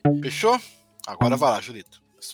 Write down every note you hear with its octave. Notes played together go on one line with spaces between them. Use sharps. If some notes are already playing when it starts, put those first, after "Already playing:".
D3
B2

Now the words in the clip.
Fechou? Agora vai lá, Julito.